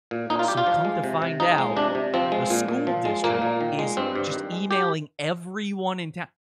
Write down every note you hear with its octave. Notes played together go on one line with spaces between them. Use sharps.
A#2
A#2 D#4
F4
G3 G4
F4
F3
G#3
C3
C3
F3 D#4
G#3
C3 D4
C3
F3 C4
G#3
A#2
A#2
F3
G#3
A#2 A#3
A#2
D#3
G#3
G2 C4
G2
D#3
G#3
G4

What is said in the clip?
So come to find out, the school district is just emailing everyone in town.